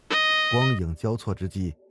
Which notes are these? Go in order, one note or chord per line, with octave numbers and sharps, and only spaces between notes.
D#5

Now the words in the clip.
光影交错之际，